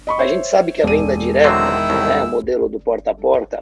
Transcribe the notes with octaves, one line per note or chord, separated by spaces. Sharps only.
D#5 B5 C#6
C5 C#5 E5
E1 D5 D#7
D3 D#3 F#3 C4 E4 E6
C2 A2